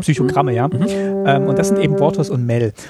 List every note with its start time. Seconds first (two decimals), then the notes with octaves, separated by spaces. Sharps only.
0.17 F#4
0.74 G3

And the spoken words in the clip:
Psychogramme, ja. Mhm. Ähm, und das sind eben Waters und Mel.